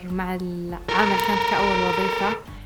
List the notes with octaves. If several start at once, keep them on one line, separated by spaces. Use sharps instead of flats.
A4 A#4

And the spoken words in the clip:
مع العمل كانت كأول وظيفة